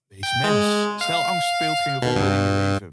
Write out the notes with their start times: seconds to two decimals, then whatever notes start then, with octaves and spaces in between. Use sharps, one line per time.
0.23 G5
0.44 G#3
1.01 F5
2.02 B2
2.16 G2